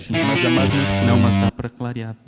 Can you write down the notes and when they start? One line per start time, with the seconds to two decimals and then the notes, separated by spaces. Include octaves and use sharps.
0.14 E3
0.23 C#3
0.35 F3
0.46 E3
0.58 G2
0.70 G2